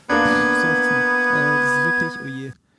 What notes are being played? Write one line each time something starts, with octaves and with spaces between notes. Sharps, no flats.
A#3 B3 D4 G#6